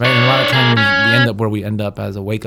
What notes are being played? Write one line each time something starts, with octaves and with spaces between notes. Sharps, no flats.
D4 C#5
A#3 G#4
C#4